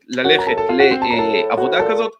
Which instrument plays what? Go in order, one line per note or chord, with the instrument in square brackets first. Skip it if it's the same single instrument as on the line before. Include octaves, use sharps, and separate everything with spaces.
[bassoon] F#2 [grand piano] F#4 F#5
[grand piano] A#5
A4 A5
A4 A5
F4 F5
F#4 F#5
C4 C5
A5
[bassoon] F#2 [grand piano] A#5
[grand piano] A4 A5
[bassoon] A2
[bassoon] A2 [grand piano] F#4 F#5
[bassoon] A#2 [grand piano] A4 A5